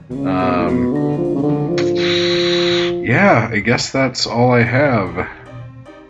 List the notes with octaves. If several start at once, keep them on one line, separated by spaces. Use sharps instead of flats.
B2
C#3
B2
A2
B2
D3
F3
C#3
D3
F3